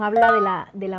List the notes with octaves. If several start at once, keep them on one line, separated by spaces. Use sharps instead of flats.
F5
F#6
D#6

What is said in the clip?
habla de la, de la